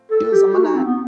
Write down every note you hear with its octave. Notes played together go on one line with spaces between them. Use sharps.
A4
G4
F#4
D#4
C4
B3